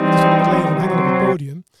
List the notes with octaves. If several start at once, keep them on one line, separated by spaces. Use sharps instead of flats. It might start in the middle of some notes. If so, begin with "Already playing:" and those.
Already playing: E3 G3 C4 D#4
C3 F#3 C4